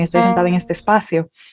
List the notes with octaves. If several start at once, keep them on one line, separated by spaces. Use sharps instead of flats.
A#3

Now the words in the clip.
Estoy sentada en este espacio